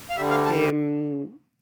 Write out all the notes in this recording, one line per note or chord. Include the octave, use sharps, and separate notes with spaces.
F5
D2 D3 G3 E5
F5
A5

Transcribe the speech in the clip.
em,